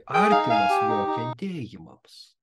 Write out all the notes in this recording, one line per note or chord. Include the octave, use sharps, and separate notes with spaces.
G#4 G5
D#4 F5
F5 G#5
G4
D#4
D#4